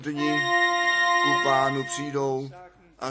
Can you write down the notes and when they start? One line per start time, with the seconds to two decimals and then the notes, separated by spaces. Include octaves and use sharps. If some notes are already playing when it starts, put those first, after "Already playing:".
0.19 F4 A#6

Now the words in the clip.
dni ku pánu přijdou a